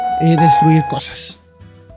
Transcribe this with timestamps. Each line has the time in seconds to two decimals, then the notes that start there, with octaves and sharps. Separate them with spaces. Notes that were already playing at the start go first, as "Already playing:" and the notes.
Already playing: F#5
0.38 G#5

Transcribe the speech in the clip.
eh, destruir cosas.